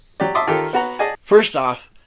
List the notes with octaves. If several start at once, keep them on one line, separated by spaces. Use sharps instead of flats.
F#3 G4 D5
E5 A5 C6 D6 D#6
D#3 F4 G4 A4 A#4
B3 F#4 A#5
G#4 D5 D#5 F#5 G#5 A5